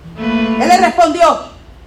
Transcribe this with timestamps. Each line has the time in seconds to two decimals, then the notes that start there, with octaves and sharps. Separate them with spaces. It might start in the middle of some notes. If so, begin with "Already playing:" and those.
0.16 A3 A#3 B4